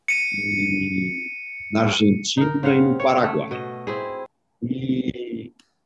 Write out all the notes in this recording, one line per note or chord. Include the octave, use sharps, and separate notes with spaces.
C#7 D#7
D#4 A#4
C#3 C4 F5 F#5
C#5
A3
B2 D#5
C4 E4 G#4